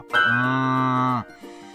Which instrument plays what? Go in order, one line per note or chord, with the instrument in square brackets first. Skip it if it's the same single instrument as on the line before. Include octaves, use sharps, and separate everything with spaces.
[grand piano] E6 F#6 G6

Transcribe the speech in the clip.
うーん。